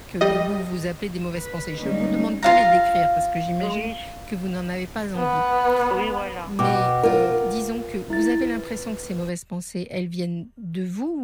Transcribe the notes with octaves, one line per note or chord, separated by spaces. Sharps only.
G3 D#5
B4
D3 G3 G#3 A#3 C#4 D#4
F4 F5 A#5
B3
B2 F#5 G5 D6
F4 A#4
E4 A6
B4